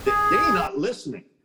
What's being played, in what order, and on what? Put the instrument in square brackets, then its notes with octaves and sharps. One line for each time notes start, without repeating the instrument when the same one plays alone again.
[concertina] G#4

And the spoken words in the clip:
They, they ain't not listening.